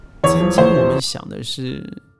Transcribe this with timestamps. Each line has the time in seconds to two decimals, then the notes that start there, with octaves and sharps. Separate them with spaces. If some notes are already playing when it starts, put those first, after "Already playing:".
0.24 E2 C#5
0.40 F3
0.58 E2 C5
0.76 C3